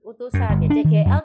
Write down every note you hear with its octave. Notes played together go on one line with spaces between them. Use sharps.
F#2
G1
D4
D#3
F#2